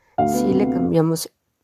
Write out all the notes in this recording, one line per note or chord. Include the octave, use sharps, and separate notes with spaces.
D2 F5
B3
C3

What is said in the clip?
sí le cambiamos